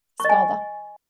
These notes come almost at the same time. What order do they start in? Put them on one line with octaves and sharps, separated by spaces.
C#6 D#5 G#5